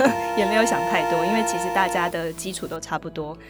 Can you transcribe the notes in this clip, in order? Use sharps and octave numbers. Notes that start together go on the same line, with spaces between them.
F4 A#4 A5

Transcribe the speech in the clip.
也没有想太多，因为其实大家的基础都差不多。